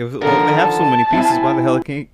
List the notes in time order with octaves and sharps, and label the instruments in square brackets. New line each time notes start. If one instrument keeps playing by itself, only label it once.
[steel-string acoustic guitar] D3 D#3 F3 [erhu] A#4
[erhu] A5
[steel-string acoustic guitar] C4 E4 G#5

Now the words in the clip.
if, well, they have so many pieces. Why the hell can't